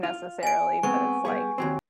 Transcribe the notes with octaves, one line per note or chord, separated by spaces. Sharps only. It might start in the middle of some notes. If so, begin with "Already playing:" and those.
F4
G#5 D7
G#3 B3 C4 C#6
G3 B3 G#4
D#2 F#3 C4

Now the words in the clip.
necessarily, but it's like,